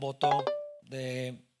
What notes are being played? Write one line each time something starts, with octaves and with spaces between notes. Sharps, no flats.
F#5
G#5
C5
D5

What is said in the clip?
voto de